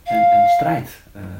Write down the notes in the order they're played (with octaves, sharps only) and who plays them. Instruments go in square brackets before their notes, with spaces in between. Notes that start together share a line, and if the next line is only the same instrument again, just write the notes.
[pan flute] F5